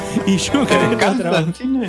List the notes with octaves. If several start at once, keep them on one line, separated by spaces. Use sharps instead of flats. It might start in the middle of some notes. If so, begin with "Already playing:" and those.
Already playing: E3 G3
G2
E3 G3
G#3
A#2 A3